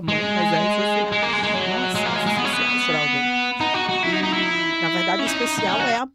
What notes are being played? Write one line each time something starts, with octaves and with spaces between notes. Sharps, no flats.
G#3
G#3
A#3
G#3
G#3
F#3
G#3
A#3
G#3
G#3
B3
C#4
B3
D#4
F#4
F#4
E4
D#4
D#4
E4
C#4
D#4
D#4
C#4
F#4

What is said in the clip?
mãe, mas é especial. Sim. Nós somos especiais para alguém. E, na verdade, especial é a